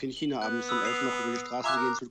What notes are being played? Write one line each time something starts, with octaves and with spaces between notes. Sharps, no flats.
F#7
B3 F#6
B5 D#6 E6
C7 F7
F4 E5 G#5 A#5 D6 F#6
A#4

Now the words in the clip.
in China abends um elf noch über die Straße gehen zu